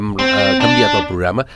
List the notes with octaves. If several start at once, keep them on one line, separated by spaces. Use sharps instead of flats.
C4
D4